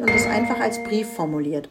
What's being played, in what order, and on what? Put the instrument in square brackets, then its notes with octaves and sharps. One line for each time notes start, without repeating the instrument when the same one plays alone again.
[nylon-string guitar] A#3 [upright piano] C7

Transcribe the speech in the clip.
und es einfach als Brief formuliert